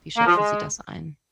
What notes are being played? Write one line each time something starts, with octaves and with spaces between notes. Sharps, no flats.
A#3
F3
G#3